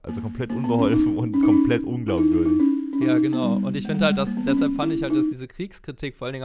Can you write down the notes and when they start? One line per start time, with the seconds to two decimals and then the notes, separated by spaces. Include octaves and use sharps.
0.09 A#3
0.50 A#3
0.64 B3
0.78 C#4
0.92 D#4
1.34 C#4
1.43 D#4
1.51 C#4
2.08 E4
2.18 D#4
2.32 E4
2.46 D#4
2.60 C#4
2.93 C#4
3.01 D#4
3.12 D#4
3.33 B3
3.43 G3
3.85 G#3
3.94 G3
4.05 G#3
4.27 A#3
4.37 B3
4.47 C#4
4.57 C#4
4.82 E4
5.10 D#4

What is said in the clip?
Also komplett unbeholfen und komplett unglaubwürdig. Ja, genau. Und ich finde halt, dass deshalb fand ich halt, dass diese Kriegskritik vor allen Dingen